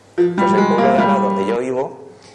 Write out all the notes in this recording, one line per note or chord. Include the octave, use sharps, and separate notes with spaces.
F3
G3
G#3
A#3
G3